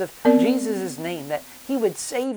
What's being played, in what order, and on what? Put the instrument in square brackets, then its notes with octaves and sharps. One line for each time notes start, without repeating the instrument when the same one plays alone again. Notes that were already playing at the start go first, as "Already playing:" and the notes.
[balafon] B3 C4 A#4 D5